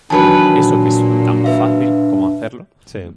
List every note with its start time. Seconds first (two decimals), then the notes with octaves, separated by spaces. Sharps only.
0.10 E2 D#3 F#3 B3 D4 B4 G#5 A5
0.52 A#2
1.44 B4 E5 F5